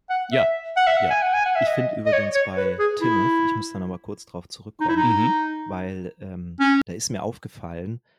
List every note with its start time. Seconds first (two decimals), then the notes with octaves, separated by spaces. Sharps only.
0.10 F#5
0.32 E5
0.77 F#5
0.87 E5
0.97 F#5
1.11 G#5
1.22 F#5
1.34 G#5
1.45 F#5
1.56 E5
1.67 D#5
2.06 D#5
2.12 C#5
2.35 C#5
2.57 B4
2.79 G#4
3.01 E4
4.80 D#4
4.89 E4
4.96 D#4
6.60 C#4